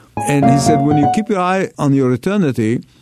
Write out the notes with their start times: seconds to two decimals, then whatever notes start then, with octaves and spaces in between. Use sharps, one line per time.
0.17 G#5
0.42 D#2 C#3 F#3 A#3 C#4 F5
0.66 F5
0.91 F#5
1.03 F#5